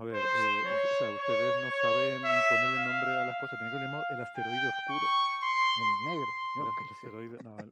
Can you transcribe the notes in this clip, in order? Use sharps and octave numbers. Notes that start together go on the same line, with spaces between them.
C5
C#5
C#5
C#5
E5
F5
F5
G5
C#6
C6
C6